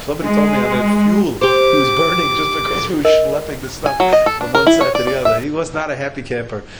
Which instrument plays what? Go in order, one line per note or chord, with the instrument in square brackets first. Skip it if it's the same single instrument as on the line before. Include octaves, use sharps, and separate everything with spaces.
[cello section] G#3
[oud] G4 C5 [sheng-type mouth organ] D6
[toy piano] A#4 D#5
[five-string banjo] G#5
F#3
D#5
A4
D4
A#4
E4
C#5
D5
D5
E5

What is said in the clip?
Somebody told me I'm a fuel. He was burning just because we were schlepping the stuff from one side to the other. He was not a happy camper.